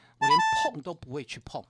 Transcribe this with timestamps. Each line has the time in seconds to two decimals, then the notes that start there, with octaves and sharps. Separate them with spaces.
0.22 A5
0.30 B5
0.38 A5